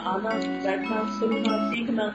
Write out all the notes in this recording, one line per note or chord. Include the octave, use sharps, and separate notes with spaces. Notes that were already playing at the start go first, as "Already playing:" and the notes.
Already playing: G#3 B3 E4 B4
F#3 C#4 F#4 C#5
G#3 B3 E4
G#3 C#4 E4 C#5
E4 E5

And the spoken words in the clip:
آنا، بیٹھنا، سننا، سیکھنا